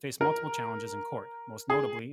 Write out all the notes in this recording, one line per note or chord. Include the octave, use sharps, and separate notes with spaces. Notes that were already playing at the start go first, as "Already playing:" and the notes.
A#4
G#4